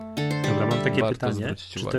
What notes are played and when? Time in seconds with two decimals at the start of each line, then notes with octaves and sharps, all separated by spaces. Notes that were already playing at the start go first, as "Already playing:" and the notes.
Already playing: A3
0.17 D3 A4
0.31 C5
0.44 G3 D5
0.71 G3 E5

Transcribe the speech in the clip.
Dobra, mam takie pytanie, czy uwagę.